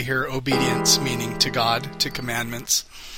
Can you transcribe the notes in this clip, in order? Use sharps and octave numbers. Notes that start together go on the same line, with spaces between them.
E3 G3 G#3 G4 G#4